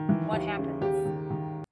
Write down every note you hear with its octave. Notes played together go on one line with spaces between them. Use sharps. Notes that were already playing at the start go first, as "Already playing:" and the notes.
Already playing: D#3
E3
D#2
C#3
D#2 G4
D#3
D#3